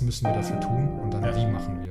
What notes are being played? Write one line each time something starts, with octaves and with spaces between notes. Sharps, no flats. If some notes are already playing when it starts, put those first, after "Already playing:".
F3 D#5 G5
G2
F3
F3
F3 D5 F5
C3